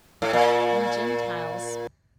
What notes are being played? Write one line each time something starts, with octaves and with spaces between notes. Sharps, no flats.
A2
A#2